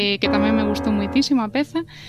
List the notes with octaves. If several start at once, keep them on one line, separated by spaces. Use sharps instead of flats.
E1 F#2 C#4